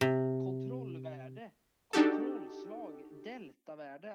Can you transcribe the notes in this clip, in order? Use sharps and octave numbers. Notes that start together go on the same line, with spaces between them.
C3
D4 D#4 F#4 G4 A4